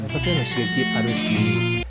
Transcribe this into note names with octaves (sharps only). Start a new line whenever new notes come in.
B2 E4
F4
G3
A4
F3 F#4
A3
A3
D4
F3 D#4
E4
A#2 F4
A#2